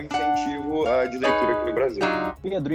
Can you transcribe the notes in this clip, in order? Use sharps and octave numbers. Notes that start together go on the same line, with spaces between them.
D4 F#5
F5
D#4 G#4 B4 C#5 D#5
F#3 D4 D#4 F4 G4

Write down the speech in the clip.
incentivo uh, de leitura aqui no Brasil. Pedro,